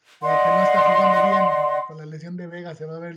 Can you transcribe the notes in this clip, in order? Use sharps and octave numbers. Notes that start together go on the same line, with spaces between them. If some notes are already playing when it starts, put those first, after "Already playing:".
D5 D#5 F#5 C6